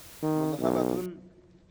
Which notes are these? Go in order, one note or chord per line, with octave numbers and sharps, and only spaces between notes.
D#3
B1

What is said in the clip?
mudhabatun